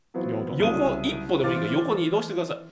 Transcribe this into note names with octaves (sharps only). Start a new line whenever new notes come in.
E3 F#3 B3 C4 F4
C2 C#3 F#3 E4 D#6 D#7
E3 C4 F4 D6 F6 A6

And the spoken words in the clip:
横。一歩でもいいから横に移動してくださ